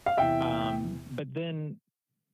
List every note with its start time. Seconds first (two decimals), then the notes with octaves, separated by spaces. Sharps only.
0.06 F5
0.17 E2 C3 E3 E5 G5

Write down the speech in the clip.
Um, but then